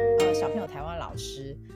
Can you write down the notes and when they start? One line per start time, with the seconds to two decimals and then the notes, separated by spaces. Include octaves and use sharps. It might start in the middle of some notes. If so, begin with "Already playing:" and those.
Already playing: A#3
0.20 D#4